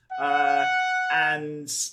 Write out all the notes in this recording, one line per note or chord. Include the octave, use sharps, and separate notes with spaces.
F#5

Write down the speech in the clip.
Uh, and